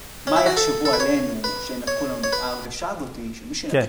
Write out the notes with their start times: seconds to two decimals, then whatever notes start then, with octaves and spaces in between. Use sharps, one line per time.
0.27 C#4
0.36 E4
0.46 F#4
0.57 A4
0.85 A4
0.93 B4
1.00 C#5
1.44 B4
1.87 C#5
2.24 C#5
2.33 B4